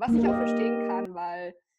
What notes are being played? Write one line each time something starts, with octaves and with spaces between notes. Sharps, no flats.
A#3
D#4
A#4
G4
D#5